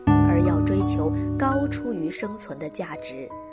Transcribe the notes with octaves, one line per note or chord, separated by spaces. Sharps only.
D2 G#2 D4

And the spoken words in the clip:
而要追求高出于生存的价值，